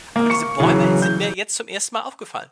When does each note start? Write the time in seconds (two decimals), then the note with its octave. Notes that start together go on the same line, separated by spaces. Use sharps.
0.16 A#3
0.30 C#6 C#7
0.60 C#3 E3 F#3
1.02 G6